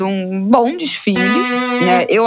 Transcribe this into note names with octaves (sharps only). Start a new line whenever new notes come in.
B3